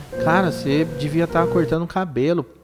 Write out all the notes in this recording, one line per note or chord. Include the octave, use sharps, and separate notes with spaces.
C2 A#2 F3 C5
B4
C2 B2 A#4
A#4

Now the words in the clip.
Cara, você devia estar cortando o cabelo.